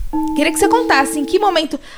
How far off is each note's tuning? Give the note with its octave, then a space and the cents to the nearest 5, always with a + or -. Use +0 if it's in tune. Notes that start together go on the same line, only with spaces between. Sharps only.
D#4 +0 A5 +0
E4 -25 A4 +25 G#5 +10